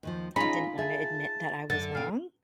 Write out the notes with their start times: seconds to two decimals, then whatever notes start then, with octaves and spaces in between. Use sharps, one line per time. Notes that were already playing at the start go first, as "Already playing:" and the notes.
0.03 D#2 D#3 F3
0.36 C#4 D#4 F4 G#4 A#5 B5
0.78 G#4 E5 A5
1.70 F#2 D3 A6
1.95 A#2 F5 G5